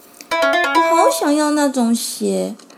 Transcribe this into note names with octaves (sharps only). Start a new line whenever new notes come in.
E4
C#4
F4
C#4
E4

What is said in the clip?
我好想要那种鞋，